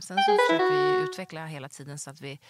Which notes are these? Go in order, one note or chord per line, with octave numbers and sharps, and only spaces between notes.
G5
G#4
B4
E4
F#4